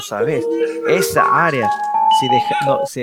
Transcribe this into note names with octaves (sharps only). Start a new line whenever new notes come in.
A#4
E4
A#4
G4
C#6
G#6
G#5
A5
F#7
G#5
C#5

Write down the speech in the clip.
sabes. Esa área, si, deja, no, si